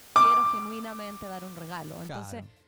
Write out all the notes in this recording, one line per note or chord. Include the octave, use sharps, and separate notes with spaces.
D6